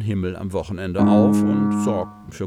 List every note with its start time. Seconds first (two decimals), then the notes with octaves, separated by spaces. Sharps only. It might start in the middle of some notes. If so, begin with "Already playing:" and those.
0.99 G#2